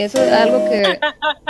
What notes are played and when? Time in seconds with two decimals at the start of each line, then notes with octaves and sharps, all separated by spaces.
0.16 D#3 F3 G#3 B3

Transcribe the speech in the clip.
Eso es algo que...